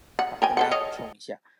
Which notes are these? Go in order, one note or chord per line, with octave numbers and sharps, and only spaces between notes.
F#5
A#4 G5 G#5
A4 C5 F#5
C#5 D#5 F5